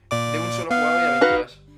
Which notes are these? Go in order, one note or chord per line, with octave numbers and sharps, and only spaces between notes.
A#2 D5 D6
B3 F5
D#4 F#4 B4